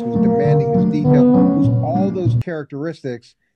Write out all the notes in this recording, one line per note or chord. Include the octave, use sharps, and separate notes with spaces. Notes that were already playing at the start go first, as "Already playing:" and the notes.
Already playing: A#3
F#3 A3 D4
D3
F#3 A3 D4
D3 B3
F#3 A3 C#4 D4
A#2
G3 A#3 D4
A#2